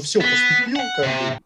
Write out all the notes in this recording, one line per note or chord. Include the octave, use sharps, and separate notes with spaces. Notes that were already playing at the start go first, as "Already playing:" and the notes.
B3
F#5
C3